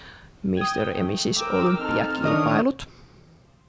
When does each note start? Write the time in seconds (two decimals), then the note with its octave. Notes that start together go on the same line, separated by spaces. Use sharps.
0.57 G5 D#6 G#6
0.95 A3
1.36 A#4 G5 D6 E6
1.78 C4 D#4 A4 F6
2.24 D#3 D4 C#5 D#5 D#6 F6